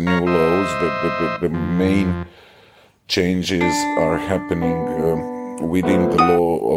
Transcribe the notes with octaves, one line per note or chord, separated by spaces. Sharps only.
C#5 F5 A#5
C5 D#5 E5
F2
D4
B3
F3 A3 B3
E4 F#5 D#6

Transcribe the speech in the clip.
new laws, the, the, the, the main changes are happening uh, within the law